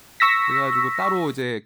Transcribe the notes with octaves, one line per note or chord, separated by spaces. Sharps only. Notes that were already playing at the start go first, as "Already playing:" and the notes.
C#6 E6 A#6 B6